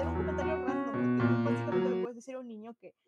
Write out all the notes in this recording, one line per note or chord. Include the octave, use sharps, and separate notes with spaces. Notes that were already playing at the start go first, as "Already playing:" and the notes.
Already playing: E2
F#3
F#4
C#4
B2
A#2
A#3
F#3